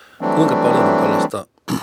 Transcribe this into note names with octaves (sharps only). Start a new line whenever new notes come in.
E3 F#3 G3 A3 C4 D4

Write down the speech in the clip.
Kuinka paljon on tällaista